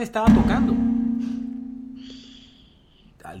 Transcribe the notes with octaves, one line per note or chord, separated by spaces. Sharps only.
A#3 C4